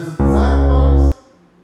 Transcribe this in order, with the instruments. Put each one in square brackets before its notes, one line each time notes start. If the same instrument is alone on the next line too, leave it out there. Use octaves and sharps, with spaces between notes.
[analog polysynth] C#2